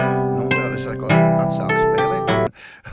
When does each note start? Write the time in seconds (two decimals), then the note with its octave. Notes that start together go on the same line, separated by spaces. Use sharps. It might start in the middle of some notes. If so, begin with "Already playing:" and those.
Already playing: C3 G3 B3
0.51 C5
1.09 C3 E3 G3
1.69 A4
1.98 G4
2.27 A2 F#3 B3 E4